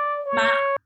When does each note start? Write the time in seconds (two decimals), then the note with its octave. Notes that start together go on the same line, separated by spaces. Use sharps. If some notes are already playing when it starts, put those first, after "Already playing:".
Already playing: D5
0.26 C#5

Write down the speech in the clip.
ma